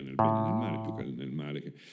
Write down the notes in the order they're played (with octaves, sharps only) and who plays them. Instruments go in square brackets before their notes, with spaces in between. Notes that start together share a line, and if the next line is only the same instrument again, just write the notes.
[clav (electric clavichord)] A2